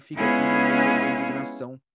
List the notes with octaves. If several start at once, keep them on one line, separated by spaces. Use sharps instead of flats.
G#3 B3 C#4 E4 F4 G#4